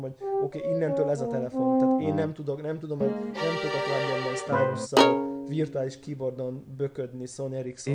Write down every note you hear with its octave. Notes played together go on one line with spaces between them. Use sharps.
G4
C#5
C#4
A#3
C4
G2
G#3 A#3
G4 A#4 D5
A2 C4 B4 C5
C#3 A#4 C#5